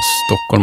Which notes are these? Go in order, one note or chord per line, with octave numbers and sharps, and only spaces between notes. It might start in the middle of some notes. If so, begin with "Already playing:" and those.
Already playing: A#5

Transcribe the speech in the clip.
Stockholm